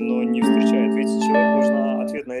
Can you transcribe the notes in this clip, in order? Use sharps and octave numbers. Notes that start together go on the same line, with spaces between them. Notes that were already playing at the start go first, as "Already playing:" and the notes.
Already playing: A#3 C#4 A4
A3 C#4 G4 A#5
A5
D5